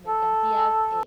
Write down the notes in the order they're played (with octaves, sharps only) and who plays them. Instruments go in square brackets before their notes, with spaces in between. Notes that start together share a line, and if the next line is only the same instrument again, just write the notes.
[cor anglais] A4